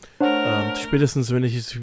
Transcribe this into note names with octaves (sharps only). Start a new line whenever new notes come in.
A3 D4 A#4 C5 C#5 F#5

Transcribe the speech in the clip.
Ähm, spätestens, wenn, ich,